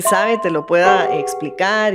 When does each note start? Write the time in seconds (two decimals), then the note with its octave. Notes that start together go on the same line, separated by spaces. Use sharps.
0.05 E5 C6
0.84 G4 G#4 B4 F#5 G5